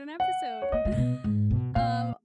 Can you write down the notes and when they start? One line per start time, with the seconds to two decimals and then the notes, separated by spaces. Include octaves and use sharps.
0.20 F#5
0.62 C#5
0.72 A#3 D#5
0.85 G#3
0.92 A#2
0.98 B2
1.24 G#2
1.51 B2
1.75 A#2 F5